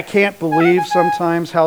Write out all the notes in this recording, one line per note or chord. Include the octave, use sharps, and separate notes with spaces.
G#5
E5
F#5
G#5
G#5